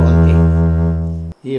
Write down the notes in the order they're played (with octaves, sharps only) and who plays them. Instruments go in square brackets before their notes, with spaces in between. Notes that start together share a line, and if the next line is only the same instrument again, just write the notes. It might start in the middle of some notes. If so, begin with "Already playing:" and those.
Already playing: [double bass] E2